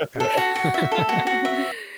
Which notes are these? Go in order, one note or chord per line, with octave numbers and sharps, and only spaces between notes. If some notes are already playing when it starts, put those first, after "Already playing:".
A4
F#4
F#4
E5
A4
F#4
F#4
E5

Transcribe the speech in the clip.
Yeah.